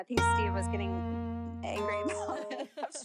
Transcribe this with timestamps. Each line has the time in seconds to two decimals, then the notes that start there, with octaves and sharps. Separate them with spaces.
0.17 F2 A#3 A#4
1.76 G#3 A5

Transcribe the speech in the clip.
I think Steve was getting angry about it. It was